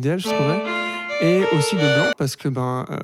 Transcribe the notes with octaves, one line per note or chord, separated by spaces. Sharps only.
A3 D5
F4
D5
A4 A#4
D5 F#5